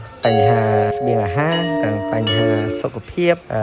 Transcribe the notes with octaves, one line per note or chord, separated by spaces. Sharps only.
G#4 C#5 F5 F#5
D4 A#4 E5 A#5
D4 F4 A4 C#5